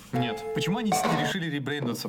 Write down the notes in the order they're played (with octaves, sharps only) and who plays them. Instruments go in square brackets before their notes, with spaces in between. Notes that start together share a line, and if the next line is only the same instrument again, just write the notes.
[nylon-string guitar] A4 F5 G#5
[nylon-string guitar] D5 [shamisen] F#5
[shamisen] D#3 A#3 B4 [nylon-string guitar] A3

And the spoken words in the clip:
Нет. Почему они решили ребрендиться?